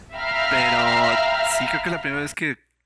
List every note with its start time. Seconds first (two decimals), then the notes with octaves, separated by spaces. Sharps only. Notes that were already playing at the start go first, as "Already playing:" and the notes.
0.14 E5 F5 G5 A#5 B5 F6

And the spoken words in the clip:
Pero sí creo que es la primera vez que,